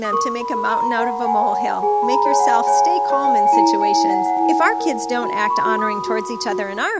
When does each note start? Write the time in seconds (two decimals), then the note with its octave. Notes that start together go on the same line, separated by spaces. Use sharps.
0.04 D#6
0.13 A#4 C#6
0.41 B5
0.55 A#4
0.70 A#5
0.98 A#4 F#5
1.21 F#5
1.26 G#5
1.41 C#5
1.54 F#5
1.82 G#4 G#5
2.02 B5
2.10 A#5
2.25 C#5
2.32 G#5
2.40 F#5
2.67 C#5 G#5
3.10 C#5
3.24 G#5
3.46 G#5
3.52 E4 A#5
3.81 G#5
3.94 E4
4.09 F#5
4.26 F#5
4.37 E4 G#5
4.80 A#4
5.22 F#4 B5
5.44 B5
5.50 C#6
5.65 F#4
5.79 D#6
6.07 F#4
6.49 F#4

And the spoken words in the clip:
them to make a mountain out of a molehill. Make yourself stay calm in situations. If our kids don't act honoring towards each other in our